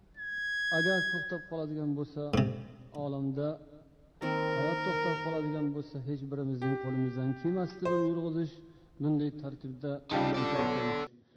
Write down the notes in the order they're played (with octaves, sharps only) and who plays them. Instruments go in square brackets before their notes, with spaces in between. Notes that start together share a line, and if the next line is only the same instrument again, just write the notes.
[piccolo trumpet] G#6
[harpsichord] G#2 C3
[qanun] D#3 A#3 C4 [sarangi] A#4
[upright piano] G4
C5
[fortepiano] C#2 G3 F4 [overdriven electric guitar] D#4 A4
[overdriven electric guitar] A4 D5
[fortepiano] B1 C#5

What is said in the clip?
agar to'xtab qoladigan bo'lsa olamda hayot to'xtab qoladigan bo'lsa hech birimizning qo'limizdan kelmasdi buni yurg'izish bunday tartibda aylantirib qo'yish